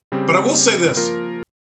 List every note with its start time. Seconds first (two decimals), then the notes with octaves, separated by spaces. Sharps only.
0.12 C#3 G3 C4 G4
0.97 F3 A#3 F4 A#4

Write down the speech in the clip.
but i will say this